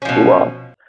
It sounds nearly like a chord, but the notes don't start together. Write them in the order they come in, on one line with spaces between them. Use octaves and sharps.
C#4 F3 B2